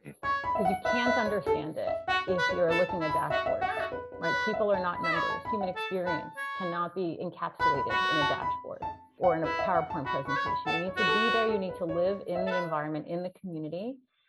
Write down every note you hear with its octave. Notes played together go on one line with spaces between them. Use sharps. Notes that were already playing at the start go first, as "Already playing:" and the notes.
C#5 C#6
B5
E5
F#5
B4 E5
E5
C#5
A4
E5
F#4 F#5
C#5
B4
C#5
A4 B4
A5
E4
B5
F#4 E5
E5
F#4 F#5
A4
E5
F#4
B4
B4
B4
C#5
E5
A5
B5
E5
C#5 B5
A5
B5
F#5
A4
B4 A5
C#5
B4 B5
B5
F#4 B5
A5
B5
A5
F#5
E4 B4
E5
F#5
A5
F#4 B5
B4 C#6
C#5
B5
A4 F#5
C#5
F#4 B4
A4
B4
A4
B4
C#5
C#5
E5
A4
B4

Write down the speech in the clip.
because you can't understand it if you're looking at dashboards, right? People are not numbers. Human experience cannot be encapsulated in a dashboard or in a PowerPoint presentation. You need to be there, you need to live in the environment, in the community,